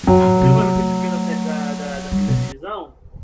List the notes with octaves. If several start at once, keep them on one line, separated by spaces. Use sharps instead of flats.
E2
F#2 F#3
A2
C3
A3
A3
G3
B2